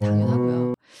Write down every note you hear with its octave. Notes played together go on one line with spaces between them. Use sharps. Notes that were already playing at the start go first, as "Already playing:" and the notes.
Already playing: G#2
B2